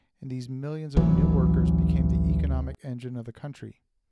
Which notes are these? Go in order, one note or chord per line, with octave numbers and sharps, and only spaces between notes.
A1 D2 E3 F#3